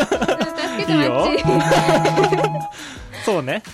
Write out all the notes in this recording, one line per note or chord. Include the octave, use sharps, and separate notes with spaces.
E4
D#3 E3 G#5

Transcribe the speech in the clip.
けてもらっちそうね。